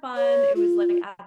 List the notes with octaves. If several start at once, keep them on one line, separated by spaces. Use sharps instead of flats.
C#5
F4